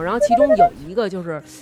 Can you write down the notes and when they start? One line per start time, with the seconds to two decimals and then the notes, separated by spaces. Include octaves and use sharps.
0.20 D5
0.30 F5
0.39 D5
0.49 D#5
0.59 F5